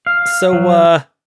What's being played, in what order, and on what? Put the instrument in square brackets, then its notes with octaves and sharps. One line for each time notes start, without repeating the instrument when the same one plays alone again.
[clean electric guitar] F5
F#3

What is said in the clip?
So, uh,